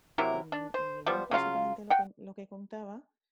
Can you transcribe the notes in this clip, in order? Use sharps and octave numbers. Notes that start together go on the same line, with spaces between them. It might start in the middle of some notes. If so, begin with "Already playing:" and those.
C3 F#3 E4 A#4
D4
C5
F3 G3 B3 C5
C#3 F#3 F4 F5
F#5 G5